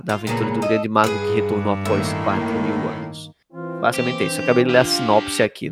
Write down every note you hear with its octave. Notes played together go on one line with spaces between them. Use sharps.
F4
A#2 C#3 F#3 B3
A4 D#5
G2 G#4 B4
A2 D#3 A#3 E5
E3 C4 F4
E3 A#3 G4
D4
F4 G4 F5